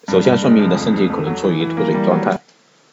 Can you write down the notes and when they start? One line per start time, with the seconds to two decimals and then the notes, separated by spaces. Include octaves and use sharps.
0.08 G2
0.25 G2
0.42 G#3
0.59 C#2
0.75 F2
0.93 F2
1.10 A3
1.27 F#3
1.44 E3
1.61 E3
1.77 A#3
1.94 G3
2.11 F#3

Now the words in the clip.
首先说明你的身体可能处于脱水状态，